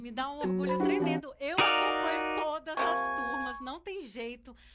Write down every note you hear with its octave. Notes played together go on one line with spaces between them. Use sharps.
F#3
C5 B5
D4 F#4 G4
E3 C4 F5
D#4 F#4 A#4 D5 F5
C3 F3 A#3 G#5 C#6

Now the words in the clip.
Me dá um orgulho tremendo. Eu acompanho todas as turmas, não tem jeito.